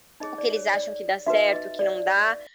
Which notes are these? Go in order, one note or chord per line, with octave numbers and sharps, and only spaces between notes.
D#4 G#4 C#5 D#5
D5
C#5
D5
D#4 F#4 B4 E5
D#5
D5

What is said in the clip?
o que eles acham que dá certo, o que não dá,